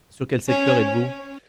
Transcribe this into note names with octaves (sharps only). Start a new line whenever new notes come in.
C#4